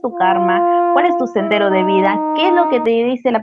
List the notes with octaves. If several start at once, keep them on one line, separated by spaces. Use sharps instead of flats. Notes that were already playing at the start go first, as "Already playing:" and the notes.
F4
E4
D#4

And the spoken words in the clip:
tu karma, cuál es tu sendero de vida, qué es lo que te dice la